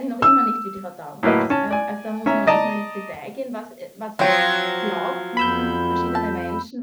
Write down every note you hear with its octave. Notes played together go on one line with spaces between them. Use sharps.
E6
A2 F#3 A#3 B4 D#5
C#4 A5
D5 G#5
C#4 E5 A#5
D5 D#5 A5 A#5
F3 F#3 C4 C#5 G5
F2 B5 E6 G6
A5